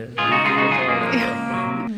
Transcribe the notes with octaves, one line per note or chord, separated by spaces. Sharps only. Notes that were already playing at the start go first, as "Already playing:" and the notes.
C#2 F4 G#4
D#4 F#4
C#3 G#3 F4 G#4
D#4 F#4
F#2 F4 G#4
A#3
F3 G#3
A#3
C#2
C3 F#3